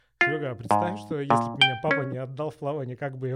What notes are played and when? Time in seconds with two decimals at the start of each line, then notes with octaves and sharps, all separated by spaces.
0.21 F4
0.71 G#2
1.30 A#2
1.61 G5
1.91 C#4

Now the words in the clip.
Серега, а представь, что если бы меня папа не отдал в плавание, как бы я